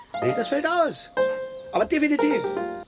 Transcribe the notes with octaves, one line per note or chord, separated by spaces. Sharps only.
F5
D#5
F5
C5
A#4
A#4
G4
F4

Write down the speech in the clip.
Nee, das fällt aus. Aber definitiv.